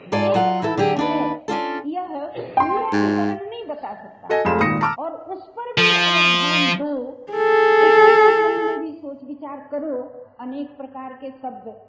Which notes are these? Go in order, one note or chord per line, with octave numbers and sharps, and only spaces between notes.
G#2 F4 A4 D5 G#5
F#3 F4 F#5
E3 E4 A4
D3 F#3 G4 G#4
D#2 D4 B4
C#4 D4 F4 A4
G5 C6
G#2
F#4 A4 D#5 G#5
F1 F2 G#3 F4 E7
G#1 A#2 D#3 D#6 A#6 C#7
A5 A#5 D6 E6 F6
F3
G#4 A4